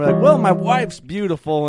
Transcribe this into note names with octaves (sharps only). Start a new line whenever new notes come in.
E3 G3 F4 G4 C#5 D#5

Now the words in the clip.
will be like, "Well, my wife's beautiful